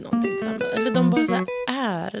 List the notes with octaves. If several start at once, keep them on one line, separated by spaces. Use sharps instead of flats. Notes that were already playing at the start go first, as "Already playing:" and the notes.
A#3
G4
A3
B4
A4
F3
D#4
F#3
B4